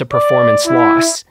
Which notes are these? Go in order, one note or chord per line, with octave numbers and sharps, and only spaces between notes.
D5
E4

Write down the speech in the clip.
a performance loss.